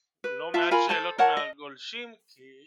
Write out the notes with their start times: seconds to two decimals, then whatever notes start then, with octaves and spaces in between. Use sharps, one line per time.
0.24 B4
0.54 F4 E5 A5
0.71 F4 A#4 G#5 B5
0.89 A4 C5 A5
1.18 A#4 C#5 F#5 A5
1.37 D#5